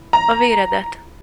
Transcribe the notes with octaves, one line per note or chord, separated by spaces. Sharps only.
A#5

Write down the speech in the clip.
A véredet.